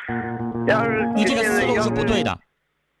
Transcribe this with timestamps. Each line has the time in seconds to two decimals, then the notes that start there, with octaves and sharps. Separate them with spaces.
0.08 A#2 F#5
0.24 A#2
0.40 A#2
0.55 A#2
0.70 C#3 G#5
0.85 A#3
0.99 A#3 G#5
1.15 C#4 D#5
1.30 C#4 C#5
1.45 A#3
1.51 F#4
1.61 A#2 G#4
1.77 A#2
1.91 C#4 G#4
2.07 A#3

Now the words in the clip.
要是你这个思路是不对的。